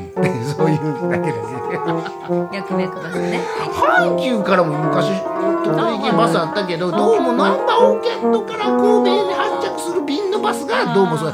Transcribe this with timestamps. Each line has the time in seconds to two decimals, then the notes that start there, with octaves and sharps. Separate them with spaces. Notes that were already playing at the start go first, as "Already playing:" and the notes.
Already playing: G4
0.16 F#3 A4 B4
0.58 F#3 G#4 A#4
1.01 F3
1.23 G#4 A#4
1.43 G#4 A#4
1.54 F#4 G#4
1.65 G#4 A#4
1.75 F#4 G#4
1.86 E3 F4 G4
2.29 F3
2.40 F4
2.50 F#4
2.61 G4
2.71 F#3 F#4 G#4
3.13 F3 G4 A4
3.34 G#4 A#4
3.45 A4 B4
3.56 G4 A4
3.66 F4 G4
3.77 E4 F#4
3.87 D#4 F4
3.98 F3 C4
4.40 D4
4.62 D#4 F4
4.73 F4
4.83 D3 E4 F#4
5.25 D#4 F4
5.36 E4 F#4
5.47 E4
5.58 E4
5.68 D#3 D#4
6.10 E3 C#4
6.42 D#4
6.52 D4
6.94 G#3 D#4
7.16 E4
7.37 G3 D#4 F4
7.48 F4 G4
7.58 G#4 A#4
7.69 G4 A4
7.79 G#3 G4 A4
8.22 A#3
8.64 B3 F#4 G#4
8.86 G#4 A#4
9.07 G#4 A#4
9.28 F4
9.40 F#4
9.51 D#4 F4
9.92 D4
10.34 A#3 C#4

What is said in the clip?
うん、そういうだけだけ。脈々バスね、はい。阪急からも昔鳥取行きバスあったけど、どうもナンバーオーキャットから神戸に発着する便のバスがどうもそう。